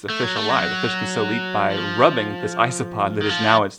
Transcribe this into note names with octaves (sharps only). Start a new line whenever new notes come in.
A3
F#3
A3
F#3
F3
D#3
F3